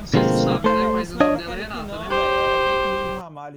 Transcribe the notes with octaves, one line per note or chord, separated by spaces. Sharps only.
B2 D3 F3 G#3 A#3 C4
A3 C5
D4 C#5 D#5
G4 C5